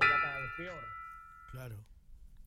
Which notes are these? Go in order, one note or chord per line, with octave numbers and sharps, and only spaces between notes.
E6 F6 A6 B6 D7 D#7